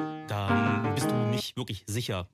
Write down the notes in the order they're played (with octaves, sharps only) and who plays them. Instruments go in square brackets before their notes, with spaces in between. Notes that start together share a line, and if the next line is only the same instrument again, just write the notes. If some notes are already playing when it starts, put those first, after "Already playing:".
Already playing: [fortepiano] D#3
[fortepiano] C3 [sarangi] A#3
[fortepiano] C3
D3
[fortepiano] D#3 [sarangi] G#3